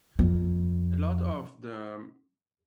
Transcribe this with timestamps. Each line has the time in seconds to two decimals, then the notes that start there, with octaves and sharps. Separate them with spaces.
0.19 F2